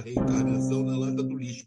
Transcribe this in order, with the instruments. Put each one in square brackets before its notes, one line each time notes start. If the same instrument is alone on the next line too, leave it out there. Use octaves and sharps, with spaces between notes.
[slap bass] C3 G3 C4